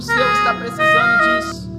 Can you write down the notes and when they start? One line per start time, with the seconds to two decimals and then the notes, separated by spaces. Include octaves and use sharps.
0.09 A#4
0.18 G#4
0.79 D#5
1.00 F5
1.20 D#5